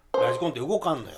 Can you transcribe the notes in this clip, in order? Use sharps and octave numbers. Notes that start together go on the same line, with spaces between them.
C5